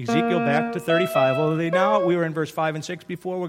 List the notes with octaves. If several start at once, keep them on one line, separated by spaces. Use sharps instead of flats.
A#3
E5
E5
C#5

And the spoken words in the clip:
Ezekiel back to 35, although now we were in verse 5 and 6 before, we're